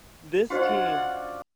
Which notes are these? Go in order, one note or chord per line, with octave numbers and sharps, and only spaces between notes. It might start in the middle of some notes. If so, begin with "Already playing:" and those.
C#4 D4 F4 F#4 C5 D#5 F#5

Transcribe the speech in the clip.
this team.